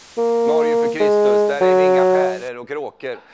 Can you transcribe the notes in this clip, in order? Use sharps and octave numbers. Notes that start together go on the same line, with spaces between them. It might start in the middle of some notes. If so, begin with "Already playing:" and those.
A#3
G#3
F#3